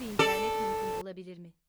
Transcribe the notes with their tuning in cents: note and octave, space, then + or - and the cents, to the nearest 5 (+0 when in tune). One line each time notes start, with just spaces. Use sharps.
A4 +0 D5 +0